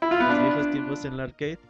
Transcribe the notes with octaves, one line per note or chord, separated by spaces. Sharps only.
E4
F4
B3
D4